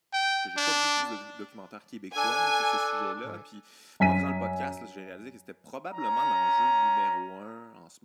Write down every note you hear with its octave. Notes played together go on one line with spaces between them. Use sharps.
G5
D4
D4 A4 G#5
F#2 G#5 B6 D#7
C#4 A#5